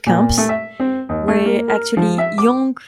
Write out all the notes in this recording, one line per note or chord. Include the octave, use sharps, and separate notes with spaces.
A#2
A3
E5
C4
D#2
A3
A#3
A#4
F3
E5
D6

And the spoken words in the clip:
camps were actually young